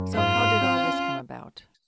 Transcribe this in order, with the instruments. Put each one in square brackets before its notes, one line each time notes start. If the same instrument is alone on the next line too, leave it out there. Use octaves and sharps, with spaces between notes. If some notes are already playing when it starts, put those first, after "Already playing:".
Already playing: [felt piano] F#2
[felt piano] G#2 [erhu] F4
[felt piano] G#2
C4
C#4